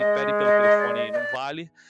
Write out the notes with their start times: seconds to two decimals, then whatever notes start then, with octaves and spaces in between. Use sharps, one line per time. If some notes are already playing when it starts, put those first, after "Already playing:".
Already playing: G#3 D#5
0.45 D#5
0.62 D#5
0.79 D5
0.95 D#5
1.12 D#5
1.16 D5